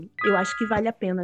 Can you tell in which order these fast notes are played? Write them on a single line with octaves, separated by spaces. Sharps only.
B6 D#6 G#6 F6